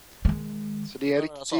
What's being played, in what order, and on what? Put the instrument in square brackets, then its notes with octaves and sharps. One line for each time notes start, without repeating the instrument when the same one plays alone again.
[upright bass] D#3 G#3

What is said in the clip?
Så det är en han.